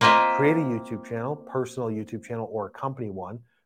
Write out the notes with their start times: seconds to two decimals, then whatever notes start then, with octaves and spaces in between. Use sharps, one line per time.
0.01 A#3 C4 F4 D#5 E5